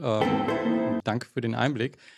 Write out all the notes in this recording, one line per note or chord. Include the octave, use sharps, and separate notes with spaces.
E2 A#3 C4 A4 B4 G5
E4 A4 C5
A#3 D#4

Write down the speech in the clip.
Ähm, danke für den Einblick.